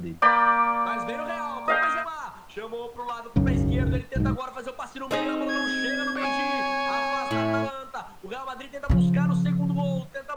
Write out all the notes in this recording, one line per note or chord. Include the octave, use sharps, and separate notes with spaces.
A#3 D5 G5 B5
D#5 F5 G5
E1 B1 F#2 C#3
B1 G#2
C4 D#4 G#4
G#6
C#5 G#5
A2 E4
C#3 F3